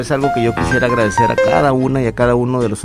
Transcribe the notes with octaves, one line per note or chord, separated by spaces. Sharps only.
F5
E2
G6
C6
A#5
C5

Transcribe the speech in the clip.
Es algo que yo quisiera agradecer a cada una y a cada uno de los